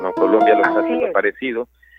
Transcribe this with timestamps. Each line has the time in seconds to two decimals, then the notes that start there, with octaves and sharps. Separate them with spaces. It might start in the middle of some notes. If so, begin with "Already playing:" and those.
Already playing: A#4
0.17 E4
0.41 F5
0.65 E4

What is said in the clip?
no Colombia lo está haciendo parecido,